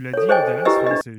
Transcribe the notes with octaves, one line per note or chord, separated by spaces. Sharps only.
A4 C#5
G#4 C5 C#5 D#5 G5 G#5
E4 G4 B4 D#5 E6
D4 D#5